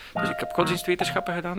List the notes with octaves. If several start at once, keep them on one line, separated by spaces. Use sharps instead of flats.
A2 F3 G#3 D#5 F5
G2 D#3 F#3 A#3
E2 C3 F5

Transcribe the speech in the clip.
dus ik heb godsdienstwetenschappen gedaan.